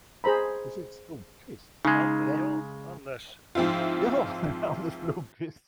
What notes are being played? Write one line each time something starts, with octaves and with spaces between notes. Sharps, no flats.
G#4 C5 A#5 B5
C#3 G#3 D#4
G#2 F3 C4 E4 F4